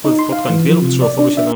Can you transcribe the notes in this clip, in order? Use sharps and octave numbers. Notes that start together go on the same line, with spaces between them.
D#4
C6
F5
E3
F3
C3
D5
D4
E5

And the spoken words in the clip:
spotkań dwie lub trzy osoby siedzą